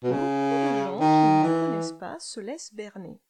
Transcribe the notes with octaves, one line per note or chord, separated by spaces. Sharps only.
B2
C#3
D#3
E3